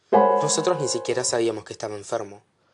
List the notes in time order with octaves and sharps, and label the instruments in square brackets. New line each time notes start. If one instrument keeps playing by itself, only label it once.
[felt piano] A#4 C5 C#5 F#5 G#5 B5